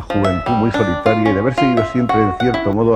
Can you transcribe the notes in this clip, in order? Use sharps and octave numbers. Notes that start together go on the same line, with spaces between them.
F3
E5
G3
D4
F4
C#4
F4
E5
F#4
F#5
E4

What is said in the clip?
juventud muy solitaria y de haber seguido siempre, en cierto modo,